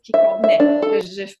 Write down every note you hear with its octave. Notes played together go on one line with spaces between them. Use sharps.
E5
E5
D4
A4